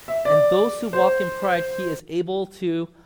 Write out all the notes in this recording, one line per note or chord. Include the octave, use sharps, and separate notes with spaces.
E5
D5
C5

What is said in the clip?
And those who walk in pride, he is able to